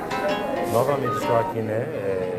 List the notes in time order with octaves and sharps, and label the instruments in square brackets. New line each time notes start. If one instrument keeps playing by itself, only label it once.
[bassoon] C#3 [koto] B3 C4 A4 [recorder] A5
[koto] G#3 C#5 [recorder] G#5
[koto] A#2 [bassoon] F4
[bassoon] G#2
[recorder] D#6
[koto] B2 F#3 [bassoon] D4 [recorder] A#5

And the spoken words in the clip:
Novamente estou aqui, né, é,